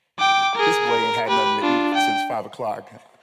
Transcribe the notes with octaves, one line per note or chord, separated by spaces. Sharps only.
G5 D6
G#4 A#4
A#4
G4 B4
D4 F4
G5